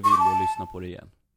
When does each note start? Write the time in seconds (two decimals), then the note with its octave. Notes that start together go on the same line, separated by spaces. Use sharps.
0.04 C#6
0.11 D6
0.19 A5